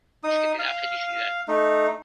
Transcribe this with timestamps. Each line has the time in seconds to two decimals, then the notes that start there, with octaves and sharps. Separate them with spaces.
0.24 D#4 D#6
0.59 F5
1.48 A3 D#4